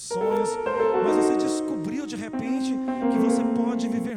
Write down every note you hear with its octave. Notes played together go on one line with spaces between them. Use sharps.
A#4
A4
A#4
C5
A#4
A4
F#4
D#4
C4
C4
A#3
A3
A#3